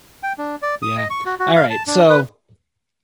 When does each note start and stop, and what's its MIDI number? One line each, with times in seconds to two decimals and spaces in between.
0.23 0.33 79
0.38 0.56 62
0.62 0.75 74
0.82 0.96 87
0.98 1.08 75
1.10 1.23 85
1.26 1.35 66
1.40 1.51 66
1.56 1.66 77
1.70 1.83 81
1.87 2.02 62
2.10 2.20 71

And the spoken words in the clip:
Yeah. All right. So